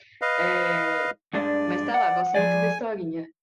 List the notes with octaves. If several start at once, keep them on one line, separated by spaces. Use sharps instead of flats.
B4 D#5 F5
G2 G#3 D4 D5
F#5
F3 G#4 D5 G#5